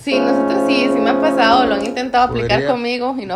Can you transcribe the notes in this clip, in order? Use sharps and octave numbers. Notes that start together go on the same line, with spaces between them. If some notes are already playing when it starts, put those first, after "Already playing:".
G#2 C#3 F3 A3 C#4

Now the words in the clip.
Sí, nosotros sí, sí me ha pasado, lo han intentado aplicar Podría- conmigo y no